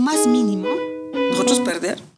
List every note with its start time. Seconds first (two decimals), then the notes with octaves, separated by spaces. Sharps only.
0.13 D#4 G#4
0.64 B4
1.14 C#4 B4
1.31 B3
1.47 B3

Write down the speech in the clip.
más mínimo. Nosotros perder,